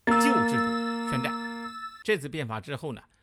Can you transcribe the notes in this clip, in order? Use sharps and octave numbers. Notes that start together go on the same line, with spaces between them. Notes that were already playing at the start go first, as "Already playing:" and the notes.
A#3 E6 A6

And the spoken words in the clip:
旧制度宣战。这次变法之后呢，